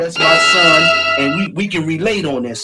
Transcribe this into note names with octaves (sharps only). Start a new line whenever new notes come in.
E5 F6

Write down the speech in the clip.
that's my son, and we, we can relate on this.